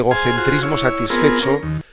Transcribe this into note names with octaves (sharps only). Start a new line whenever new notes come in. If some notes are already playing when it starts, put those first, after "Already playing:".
G#4 C5 F5 G#5
F4 F#4 G#4 C5
E4 C#5
B3 C4 F4 G#4 A#4
C#4 A#4
D#2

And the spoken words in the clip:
egocentrismo satisfecho